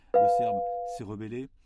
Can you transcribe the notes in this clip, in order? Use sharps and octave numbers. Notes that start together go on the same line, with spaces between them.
B4 F5